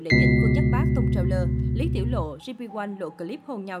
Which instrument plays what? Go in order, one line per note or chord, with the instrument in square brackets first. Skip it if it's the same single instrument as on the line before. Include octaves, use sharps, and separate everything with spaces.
[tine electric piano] C#2 B2 B6 C7